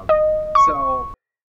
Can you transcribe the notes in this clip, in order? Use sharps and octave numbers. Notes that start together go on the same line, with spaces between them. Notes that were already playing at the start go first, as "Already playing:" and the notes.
D#5
C#6